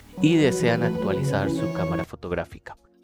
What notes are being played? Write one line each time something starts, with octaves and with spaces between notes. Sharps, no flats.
F#3 B4
F#3
E3
F#3
A3
F#3
C#3
C#3
E3
E3 C#5
E3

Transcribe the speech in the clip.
y desean actualizar su cámara fotográfica.